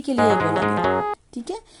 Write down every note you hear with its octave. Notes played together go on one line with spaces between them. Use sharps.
G#2 G#3 G#4
F#3
G#2 G#3
F#3 G#4
G#2 G#3
F3
F#2 F#3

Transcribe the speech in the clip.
के लिए ये बोला गया। ठीक है?